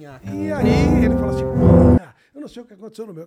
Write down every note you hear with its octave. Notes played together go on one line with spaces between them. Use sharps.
G2
F1 C2 D3 G#3 B3
C3
G#1 E2 G2 C3 F3 B3